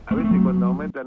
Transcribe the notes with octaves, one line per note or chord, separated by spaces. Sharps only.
A3
C4
A3
F#3